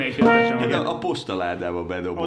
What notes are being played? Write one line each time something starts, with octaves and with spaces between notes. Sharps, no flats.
A#3 A#4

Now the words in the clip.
a csomagot. Hát a, a postaládába bedobós.